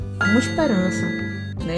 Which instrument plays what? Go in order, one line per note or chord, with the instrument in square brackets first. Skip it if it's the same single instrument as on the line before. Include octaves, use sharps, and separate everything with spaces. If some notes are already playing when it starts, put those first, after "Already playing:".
[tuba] A2 [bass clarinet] F3 [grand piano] F6 [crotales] G#6 B6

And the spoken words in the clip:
uma esperança, né?